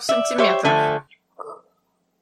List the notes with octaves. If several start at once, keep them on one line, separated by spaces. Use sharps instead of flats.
D5 E5
G4 C5 C#5 E5
D3 F3 A3 G#5